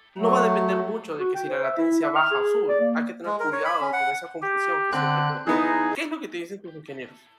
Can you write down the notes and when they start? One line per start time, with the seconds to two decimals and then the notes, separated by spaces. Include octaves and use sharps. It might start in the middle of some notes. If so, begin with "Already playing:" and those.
0.18 F#3 A3
1.20 F#4
1.35 G5
1.49 C5
1.63 E5
1.78 E4
2.03 E5
2.16 F6
2.31 G#4
2.68 D5
2.81 A#3
3.25 G#3
3.40 A#4
3.52 C#5
3.65 B5
3.81 C#4
3.93 F#5
4.42 G4
4.93 D3 C4 F#6
5.47 E3 B3 D#4 G#4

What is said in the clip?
No va a depender mucho de que si la latencia baja o sube. Hay que tener cuidado con esa confusión que siempre ocurre. ¿Qué es lo que te dicen tus ingenieros?